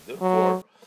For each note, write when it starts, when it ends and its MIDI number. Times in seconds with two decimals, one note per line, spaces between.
0.22 0.55 54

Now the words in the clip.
Therefore,